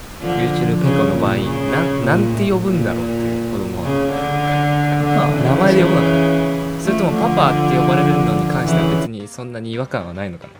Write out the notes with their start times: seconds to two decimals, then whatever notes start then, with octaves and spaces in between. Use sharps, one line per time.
0.21 D3 F3
0.82 C#3
1.12 A#2
1.42 C#3
2.01 A#2
2.32 A2
2.62 A#2
3.83 C#3
4.12 D3
5.03 D3
5.33 C#3 E3
6.84 F3 A3
7.14 D3 F3
8.64 C#3 E3